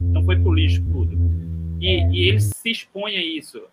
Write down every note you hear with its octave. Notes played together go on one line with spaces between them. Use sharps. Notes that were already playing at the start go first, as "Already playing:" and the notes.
Already playing: F2
E2
E2
F2
E2
F2
F#2
G#2